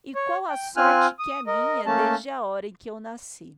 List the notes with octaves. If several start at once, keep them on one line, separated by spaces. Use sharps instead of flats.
C#5
G5
C4 F4 G#5 F6 F#6
D#6
A#4 D#5
A3 A#3 C#4 A5